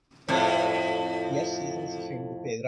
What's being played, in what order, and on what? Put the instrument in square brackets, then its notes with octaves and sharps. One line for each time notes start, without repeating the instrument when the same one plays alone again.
[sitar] F2 A2